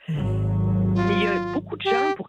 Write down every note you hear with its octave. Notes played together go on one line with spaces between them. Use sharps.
G#1 F#3
F4
G4